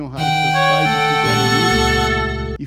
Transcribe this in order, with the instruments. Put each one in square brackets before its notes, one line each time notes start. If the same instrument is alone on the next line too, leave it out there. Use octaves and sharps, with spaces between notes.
[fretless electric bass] D#3 [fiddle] F#5 G5
[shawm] C#5
[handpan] A3 [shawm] A4
[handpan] A#2 G#3 G4 [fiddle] F#5 C#6
[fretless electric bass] C#2 [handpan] A3